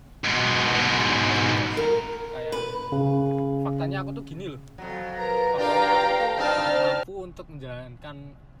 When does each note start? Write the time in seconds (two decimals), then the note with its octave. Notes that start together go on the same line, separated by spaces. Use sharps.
0.24 G#2 B2
0.75 G#2 B2
1.77 A#4
2.52 B4
2.92 C#3
4.78 F2 F#3
5.18 A#4 B4 A#5
5.58 D4 F4 G4 F5 G5 A#5
6.38 G2 C4 D#4 A5 F6
6.72 C5